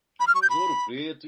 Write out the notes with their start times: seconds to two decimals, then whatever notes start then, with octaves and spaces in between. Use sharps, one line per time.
0.20 B5
0.27 F6
0.35 C#6
0.42 G6
0.50 B5